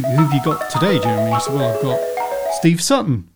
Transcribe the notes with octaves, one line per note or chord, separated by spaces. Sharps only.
E5
A#5 E6
F#5
C#6 E6
D#5
A#5 D#6
B4
D#5 G#5
E5
G#5 C#6 E6
G#4
C#5 E5
G#4
B4 E5
D#5
F#5 A#5
C#5
E5 G#5